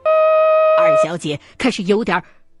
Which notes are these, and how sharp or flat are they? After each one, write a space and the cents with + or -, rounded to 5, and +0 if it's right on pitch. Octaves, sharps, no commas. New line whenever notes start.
D#5 +20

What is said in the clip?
二小姐开始有点